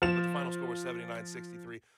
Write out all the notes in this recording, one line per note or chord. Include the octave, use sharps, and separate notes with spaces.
F3 E7